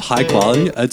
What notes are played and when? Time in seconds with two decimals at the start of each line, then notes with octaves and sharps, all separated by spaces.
0.17 E3
0.29 D3
0.41 D3
0.54 D3